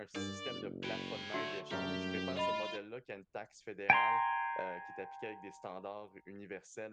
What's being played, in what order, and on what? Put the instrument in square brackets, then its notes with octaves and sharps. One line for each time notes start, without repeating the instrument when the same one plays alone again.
[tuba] G2 [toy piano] D4 A#4 [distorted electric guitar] D5
[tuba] F#1
[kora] B4 [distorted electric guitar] C#5 G5
[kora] D3 A3 [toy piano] F#4
[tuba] F#2 [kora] G3 A3 A#4 [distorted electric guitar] G4
[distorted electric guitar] F4 [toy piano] D#5 B5
[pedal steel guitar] G5 G#5 A#5 C6